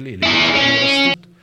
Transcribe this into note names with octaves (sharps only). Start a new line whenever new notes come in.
E4 G#4
C#4